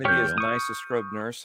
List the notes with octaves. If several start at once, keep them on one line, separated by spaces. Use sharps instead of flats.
G4 C#5 F6 G6
C#6 D#6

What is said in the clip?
to be as go. nice as Scrub Nurse